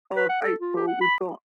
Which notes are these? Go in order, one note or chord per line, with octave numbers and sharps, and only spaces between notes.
B4
F#5
A4
F4
G4
F#5
B5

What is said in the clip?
of April, we've got